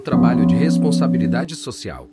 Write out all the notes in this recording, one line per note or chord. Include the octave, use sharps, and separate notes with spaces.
F3 B3 C#4